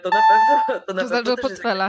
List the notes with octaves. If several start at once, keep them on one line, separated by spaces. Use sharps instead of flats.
A5